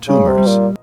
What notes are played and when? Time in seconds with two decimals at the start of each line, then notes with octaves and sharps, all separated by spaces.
0.08 G2 C#3
0.28 C3
0.38 G3
0.47 A#2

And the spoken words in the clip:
tumors.